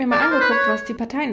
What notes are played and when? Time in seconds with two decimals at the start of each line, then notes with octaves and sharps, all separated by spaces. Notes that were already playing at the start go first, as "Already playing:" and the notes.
0.11 D5
0.21 A#4
0.31 C5
0.41 B4
0.51 C#5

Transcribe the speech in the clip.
mir mal angeguckt, was die Parteien